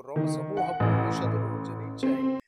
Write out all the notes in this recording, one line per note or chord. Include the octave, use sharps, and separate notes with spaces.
D#3
F#5
A1
A1
C4